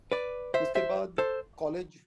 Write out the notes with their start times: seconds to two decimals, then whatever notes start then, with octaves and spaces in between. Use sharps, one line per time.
0.12 B4 D5
0.54 C5 E5
0.75 C5 E5
1.18 A4 C5